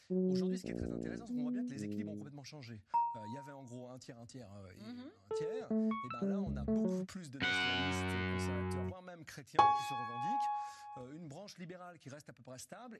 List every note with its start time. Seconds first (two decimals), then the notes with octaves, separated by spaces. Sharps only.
0.11 F#3
0.64 A#1
1.29 B3
1.75 G#2
2.94 A#5
5.31 A4
5.71 A3
5.91 C#6
6.10 E6
6.22 G3
6.46 C#2
6.68 A3
6.85 F#3
7.42 F#2 F#5
9.59 G#5 C#6